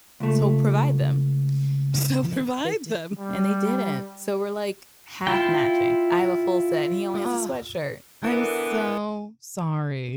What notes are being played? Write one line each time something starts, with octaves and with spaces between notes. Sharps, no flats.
C#2 A3
G3
E4 F4 G5
D3 E3 B3 E4 A#4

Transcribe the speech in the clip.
so provide them." So And provide they did- them. And they didn't. So we're like half matching. I have a full set and he only has a sweatshirt. I'm so sorry.